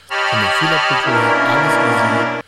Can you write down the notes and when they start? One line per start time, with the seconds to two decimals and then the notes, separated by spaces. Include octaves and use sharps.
0.11 G4 C#5 D#5 A5 B5 F6
1.05 B2 A#3 C#4 D4 E4 A#4